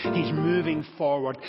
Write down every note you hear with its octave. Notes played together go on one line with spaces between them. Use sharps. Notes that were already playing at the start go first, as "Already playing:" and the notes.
A2 G3 A#3 F4
G4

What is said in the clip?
He's moving forward.